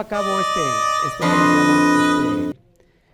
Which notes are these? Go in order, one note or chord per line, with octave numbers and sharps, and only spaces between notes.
D5 D#5
F2 F3 D4 B4 D#5